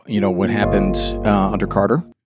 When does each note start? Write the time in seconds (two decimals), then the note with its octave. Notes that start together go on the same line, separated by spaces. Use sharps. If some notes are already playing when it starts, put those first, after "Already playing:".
0.16 F4
0.44 A#3
0.62 G1 F4 C#5 D#5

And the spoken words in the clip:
you know what happened uh, under Carter.